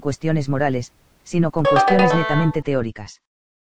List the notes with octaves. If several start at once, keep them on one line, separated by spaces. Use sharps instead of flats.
C#5
G4
B3
B3
A3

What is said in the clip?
cuestiones morales, sino con cuestiones netamente teóricas.